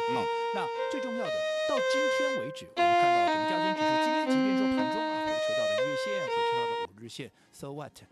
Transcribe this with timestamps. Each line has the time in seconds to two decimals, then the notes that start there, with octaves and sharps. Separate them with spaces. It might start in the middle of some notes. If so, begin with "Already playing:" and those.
Already playing: A#4
0.76 C5
1.26 D#5
1.77 C5
2.78 F4
3.27 D#4
3.78 D#4
4.27 C4
4.78 D#4
5.28 D#5
5.79 C5
6.29 A#4